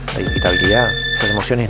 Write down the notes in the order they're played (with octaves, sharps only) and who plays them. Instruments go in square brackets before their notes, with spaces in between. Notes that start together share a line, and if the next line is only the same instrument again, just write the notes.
[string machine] A6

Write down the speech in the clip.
la irritabilidad, esas emociones